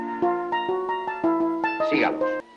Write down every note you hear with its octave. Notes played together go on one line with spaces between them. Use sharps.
F4
A#5
F#4
A#5
A5
E4
E4
A5
D#5
D#4
C5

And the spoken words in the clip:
Sígalos.